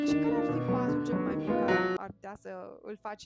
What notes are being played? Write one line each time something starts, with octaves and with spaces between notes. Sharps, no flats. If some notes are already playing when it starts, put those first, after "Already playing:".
Already playing: D4
D#3
A#3 F4
B2
F#3 B3
D3
F#3 B3
D#3
G#3 B3 F4
F3 F#3